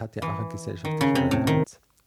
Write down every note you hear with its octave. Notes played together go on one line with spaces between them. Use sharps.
E3
D#3
C#3
C3
A2
D#3